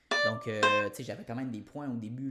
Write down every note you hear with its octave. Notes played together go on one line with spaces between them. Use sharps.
D5
C5